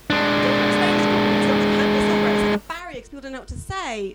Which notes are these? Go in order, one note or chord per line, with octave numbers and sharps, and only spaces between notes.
G#3 D4